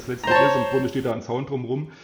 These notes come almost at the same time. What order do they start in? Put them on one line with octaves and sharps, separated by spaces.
A#5 C5 A5 C#5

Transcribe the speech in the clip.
es letztlich ist. Im Grunde steht da ein Zaun drumherum.